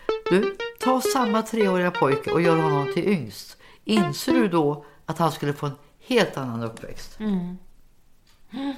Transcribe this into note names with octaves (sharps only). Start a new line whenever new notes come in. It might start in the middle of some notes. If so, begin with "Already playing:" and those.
A4
A4
G4
A#4
A4
G#4
B4
A#4
B4
A#4
A4
G#4
G4
F4
E4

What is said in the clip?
Du, ta samma treåriga pojke och gör honom till yngst. Inser du då att han skulle få en helt annan uppväxt?